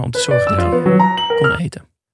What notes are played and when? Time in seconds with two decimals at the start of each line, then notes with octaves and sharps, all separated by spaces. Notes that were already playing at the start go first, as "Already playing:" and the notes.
0.15 B4
0.31 D5
0.47 E6
0.58 F4
0.72 B3
0.86 F#3
1.00 A#5
1.17 F#7
1.30 A#4
1.44 F6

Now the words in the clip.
om te zorgen dat ja. hij kon eten.